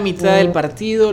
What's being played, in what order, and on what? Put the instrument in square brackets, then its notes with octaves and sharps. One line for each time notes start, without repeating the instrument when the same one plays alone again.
[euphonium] F3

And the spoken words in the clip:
mitad del partido